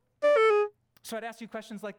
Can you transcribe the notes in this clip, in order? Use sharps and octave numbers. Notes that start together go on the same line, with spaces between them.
D5
A4
G#4